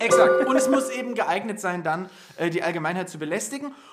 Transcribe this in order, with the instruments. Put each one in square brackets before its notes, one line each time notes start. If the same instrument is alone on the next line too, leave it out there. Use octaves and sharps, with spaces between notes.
[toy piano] F#4 G#4 C5